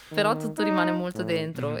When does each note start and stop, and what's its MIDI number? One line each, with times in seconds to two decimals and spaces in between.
0.11 0.50 51
0.58 0.98 63
1.14 1.44 45